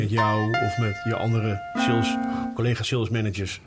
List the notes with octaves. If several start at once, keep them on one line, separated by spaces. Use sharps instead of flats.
A#5 C6 A6
F5
A#3 C4 G5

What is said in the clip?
met jou of met je andere sales, collega sales managers.